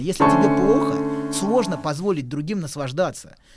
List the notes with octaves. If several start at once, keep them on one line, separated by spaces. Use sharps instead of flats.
D3 A3 C#4 C5 A5 C#6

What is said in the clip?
Если тебе плохо, сложно позволить другим наслаждаться.